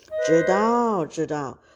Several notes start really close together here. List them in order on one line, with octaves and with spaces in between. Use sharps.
D#5 B4 C5